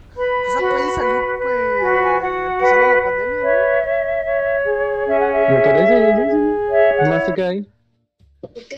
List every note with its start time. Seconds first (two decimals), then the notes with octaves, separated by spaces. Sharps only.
0.17 B4 B5
0.58 F#4
0.98 B4
1.39 B4
1.79 F#4 G#5
1.92 B5
2.04 G#5
2.20 F#4 F#5
2.62 B4
3.02 B4
3.42 C#5 E5
3.83 C#5
4.23 C#5
4.65 G#4
5.05 C#4 E5
5.19 F#5
5.31 E5
5.47 G#4
5.86 G#4
6.27 G#4
6.68 C#5 E5
6.96 F#5
7.08 E4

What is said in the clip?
pues esa peli salió pues, empezando la pandemia, ¿no? Me parece, sí, sí, sí. Más de ahí.